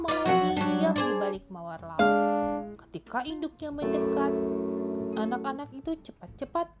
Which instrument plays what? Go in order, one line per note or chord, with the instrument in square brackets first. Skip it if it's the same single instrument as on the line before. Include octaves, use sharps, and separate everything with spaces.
[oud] F4 B4 D5
[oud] F3 F#3 [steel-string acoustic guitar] F#4 E5 F#5
[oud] F#3 G3 [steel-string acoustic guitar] D4
[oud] G#4 C5 D5
[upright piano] G#3 [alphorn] D4 [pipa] F5
[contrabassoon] F#2 [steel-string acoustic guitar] A3 E4 A4